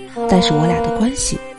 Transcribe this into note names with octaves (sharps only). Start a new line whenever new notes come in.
A#3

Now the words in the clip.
但是我俩的关系